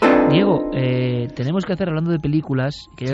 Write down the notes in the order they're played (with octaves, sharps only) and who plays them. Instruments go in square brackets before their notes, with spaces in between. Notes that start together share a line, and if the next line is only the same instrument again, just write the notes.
[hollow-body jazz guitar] C4 D4 D#4 F4 A4 B4